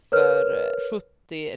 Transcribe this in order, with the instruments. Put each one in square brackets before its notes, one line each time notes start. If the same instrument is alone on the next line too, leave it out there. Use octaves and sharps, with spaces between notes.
[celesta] A#4 B4 C#5 F6